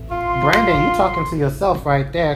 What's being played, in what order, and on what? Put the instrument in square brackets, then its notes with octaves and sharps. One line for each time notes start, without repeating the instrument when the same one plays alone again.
[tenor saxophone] F4 [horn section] C6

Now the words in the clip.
Brandon, you talking to yourself right there.